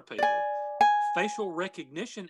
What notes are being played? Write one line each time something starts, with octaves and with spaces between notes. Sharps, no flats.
D5 G#5
G#5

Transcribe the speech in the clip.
people. Facial recognition